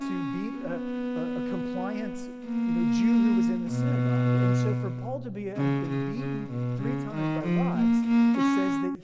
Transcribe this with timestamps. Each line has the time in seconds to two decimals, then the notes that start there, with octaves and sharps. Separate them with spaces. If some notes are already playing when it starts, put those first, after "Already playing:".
Already playing: C#4
0.57 B3
2.45 A#3
3.70 B2
5.57 C#3
5.89 C#3
6.19 C#3
6.51 B2
6.82 C#3
7.14 D#3
7.44 F3
7.76 A#3
8.07 A#3
8.38 C#4